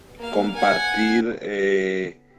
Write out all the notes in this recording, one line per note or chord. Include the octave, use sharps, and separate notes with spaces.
A#3 F5
F#5 G#5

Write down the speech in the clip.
compartir eh,